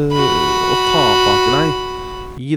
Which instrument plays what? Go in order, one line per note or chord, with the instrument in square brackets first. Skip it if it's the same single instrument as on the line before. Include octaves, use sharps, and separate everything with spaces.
[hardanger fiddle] F#4 B5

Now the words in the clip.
å ta tak i deg i